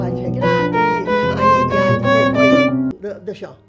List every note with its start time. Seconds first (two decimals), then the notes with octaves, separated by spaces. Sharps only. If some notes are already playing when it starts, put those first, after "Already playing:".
Already playing: B1 B2 F3
0.10 B2
0.27 B1
0.42 F3 B4
0.59 D4
0.74 A3 A#4
0.91 A3
1.07 G#3 B4
1.23 F1
1.39 G#3 C5
1.55 B2
1.72 G3 C#5
1.88 A#2
2.04 C4 C#5
2.20 C4
2.36 C3 D5
2.52 C#4
2.68 C3